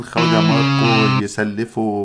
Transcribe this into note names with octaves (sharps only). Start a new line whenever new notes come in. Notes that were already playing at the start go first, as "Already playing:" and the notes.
E3
C#3
C3